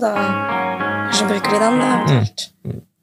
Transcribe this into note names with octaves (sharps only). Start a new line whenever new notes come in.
G#2 C#4
F#3 A#3
G#2 C#4
F#3 A#3
D#2 C4 D#4
D#3 G#3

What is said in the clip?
Da Kanskje bruker de den, da. Mm.